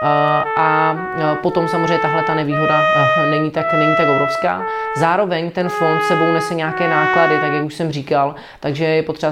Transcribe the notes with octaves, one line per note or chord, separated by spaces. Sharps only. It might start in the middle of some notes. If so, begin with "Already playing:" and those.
Already playing: D#5
A4
F#4
A4
D#5
E5
A4
G#4
F#4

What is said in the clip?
A potom samozřejmě tahle ta nevýhoda eh, není tak, není tak obrovská. Zároveň ten fond sebou nese nějaké náklady, tak jak už jsem říkal, takže je potřeba